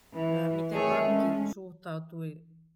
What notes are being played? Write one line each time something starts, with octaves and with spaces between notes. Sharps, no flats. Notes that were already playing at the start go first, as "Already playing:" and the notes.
E3
C3 D#3 A3 G#4 C#5
G#3 C#4